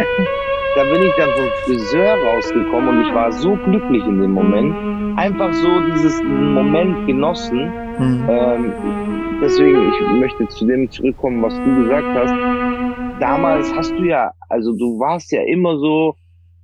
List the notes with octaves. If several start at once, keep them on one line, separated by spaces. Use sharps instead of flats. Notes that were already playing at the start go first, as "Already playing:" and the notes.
Already playing: B4
C#5
B4
E4
D#4
B3
G#3
G#3
E4
G#3
G#3
A#3
A#3
G#3
E4
F#4
G#4
B3
C#4
E4